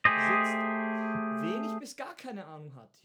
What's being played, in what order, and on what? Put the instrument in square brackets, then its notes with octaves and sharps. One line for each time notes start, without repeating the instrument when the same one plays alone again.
[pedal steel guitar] A3 G4 G#4 C5 D#5